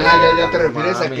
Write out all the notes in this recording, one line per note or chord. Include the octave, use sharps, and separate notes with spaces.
B4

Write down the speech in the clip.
Ah, ya, ya te No refieres a que.